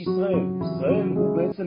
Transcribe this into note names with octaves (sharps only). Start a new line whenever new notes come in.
F#3 F#4
C#3 F#3 F#4
E3 F#3 E4
C#3 F#3 F#4
C#3 G#3 G#4